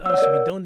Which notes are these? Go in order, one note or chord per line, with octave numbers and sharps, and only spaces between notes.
A#4 C#5 D5 F#5 E6